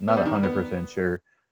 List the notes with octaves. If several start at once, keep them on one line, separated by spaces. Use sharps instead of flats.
B3
G3
D#3
G3
B3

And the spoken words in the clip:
Not hundred percent sure,